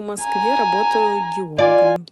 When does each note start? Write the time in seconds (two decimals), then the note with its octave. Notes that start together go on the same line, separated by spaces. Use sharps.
0.21 G#5 A#5
1.58 F4 D5 G#5